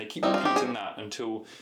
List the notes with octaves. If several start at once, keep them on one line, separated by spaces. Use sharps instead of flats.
G3 C4 D#4 E4
F4
G4
G#4